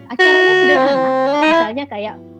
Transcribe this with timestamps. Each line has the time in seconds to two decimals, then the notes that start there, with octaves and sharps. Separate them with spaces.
0.20 F#4
0.76 C4
0.86 C#4
0.95 C4
1.27 C#4
1.33 D4
1.42 D#4
1.52 E4